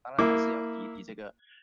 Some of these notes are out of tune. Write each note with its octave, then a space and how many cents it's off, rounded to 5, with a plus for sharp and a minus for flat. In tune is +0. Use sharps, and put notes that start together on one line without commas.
A#3 -15 E4 -10 D6 +5